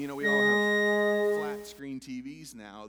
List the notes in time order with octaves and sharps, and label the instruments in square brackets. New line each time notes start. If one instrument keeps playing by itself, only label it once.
[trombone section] G#3 [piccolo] A#6